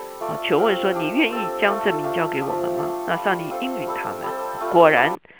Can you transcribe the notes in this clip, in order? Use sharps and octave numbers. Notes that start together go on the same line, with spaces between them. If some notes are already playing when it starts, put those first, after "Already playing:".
Already playing: G3 C4 A4
A3 F4 D5
C4 G4 C5 F5
D4 G4 D5
C4 A4 C5
A3 D4 F4 A4
A3 D4 G4 F5
F3 D4 G4
A3 D4 A4
G3 F4 D5
C4 F4 A4 C5
G3 C4 A4
G3 C4 A4 C5
A3 F4 A4 F5
G3 D4 G4 D5